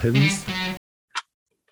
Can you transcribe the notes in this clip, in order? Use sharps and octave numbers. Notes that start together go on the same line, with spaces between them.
G#3
G3
F#3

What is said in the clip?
hiddens.